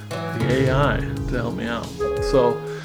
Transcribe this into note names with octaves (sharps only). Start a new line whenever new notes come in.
E3 F#3
D#1 A2 C#3 A4
G#4 B4 C#5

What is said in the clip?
the AI to help me out. So